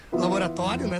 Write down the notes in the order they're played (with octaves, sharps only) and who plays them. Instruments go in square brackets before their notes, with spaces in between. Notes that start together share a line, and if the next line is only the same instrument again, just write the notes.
[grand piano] E3 B3 F4 B4 E5
[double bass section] F2